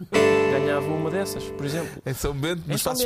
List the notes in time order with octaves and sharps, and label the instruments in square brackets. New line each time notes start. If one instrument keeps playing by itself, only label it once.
[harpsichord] G2 D3 A3 D4 A4 A5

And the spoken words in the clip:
Ganhava uma dessas, por exemplo. Em São Bento, nos Passos.